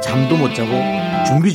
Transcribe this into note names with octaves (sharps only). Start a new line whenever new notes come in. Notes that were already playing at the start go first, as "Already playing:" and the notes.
Already playing: C5 E5
A3
B3
A3
G3 E5 G5
F3
E5 G5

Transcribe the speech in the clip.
잠도 못 자고 준비